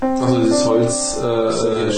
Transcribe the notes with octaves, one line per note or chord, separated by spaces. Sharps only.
C4
C4
D4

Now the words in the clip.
Also dieses Holz, äh, äh,